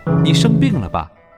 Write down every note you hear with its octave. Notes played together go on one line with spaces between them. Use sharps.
F#2 C#3 E3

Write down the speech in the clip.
：“你生病了吧？”